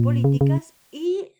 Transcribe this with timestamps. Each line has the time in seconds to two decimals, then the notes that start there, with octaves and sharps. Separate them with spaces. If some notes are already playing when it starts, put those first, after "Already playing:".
Already playing: A#2
0.24 C#3
0.41 C#3